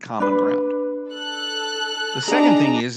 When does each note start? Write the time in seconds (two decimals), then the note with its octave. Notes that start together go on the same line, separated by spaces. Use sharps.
0.20 D4 B4
1.11 A4 F#6
2.28 D4 D#4 G#4 G#5 A#5